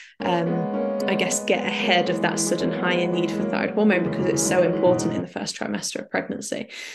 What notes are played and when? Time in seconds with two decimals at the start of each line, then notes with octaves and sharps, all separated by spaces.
0.20 A#3 C#4
0.46 G#3 B3
0.74 A#3 C#4
1.00 G#3 B3
1.27 G#3 B3
1.53 G#3 B3
1.80 F#3 A#3
2.06 E3 G#3
2.33 E3 G#3
2.47 E3 G#3
2.60 F#3 A#3
2.73 G#3 B3
2.86 G#3 B3
3.04 F#3
3.12 E3 G#3
3.33 G#3
3.40 F#3 A#3
3.92 E3 G#3
4.06 C#3 E3
4.19 C#3 E3
4.32 C#3 E3
4.42 G#3
4.46 D#3 F#3
4.59 D#3 F#3
4.73 E3 G#3
4.86 G#2 B2
4.99 G#2